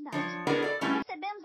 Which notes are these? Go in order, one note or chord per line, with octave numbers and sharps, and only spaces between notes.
F3 D4 C#5
B3 D4 E4 F#4 G#4 A#4
A4 D5
G3 A3 B3 C#4 E4